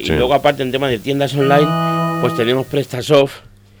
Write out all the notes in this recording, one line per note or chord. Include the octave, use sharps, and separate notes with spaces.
E3 D#5 F#6